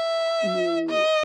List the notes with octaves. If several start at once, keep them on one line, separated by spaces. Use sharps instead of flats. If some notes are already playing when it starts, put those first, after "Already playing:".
Already playing: E5
D#5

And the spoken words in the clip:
you